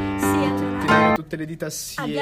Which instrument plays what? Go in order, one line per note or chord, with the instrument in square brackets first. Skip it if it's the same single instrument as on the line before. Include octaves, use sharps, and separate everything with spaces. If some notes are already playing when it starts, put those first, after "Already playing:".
Already playing: [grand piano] G2
G2
[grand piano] A2 [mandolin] F4 A4 D#5 G5